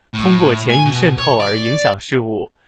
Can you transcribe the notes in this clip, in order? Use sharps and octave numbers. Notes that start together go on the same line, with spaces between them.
A2
G#5
B2
C#5
D5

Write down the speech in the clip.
通过潜移渗透而影响事物。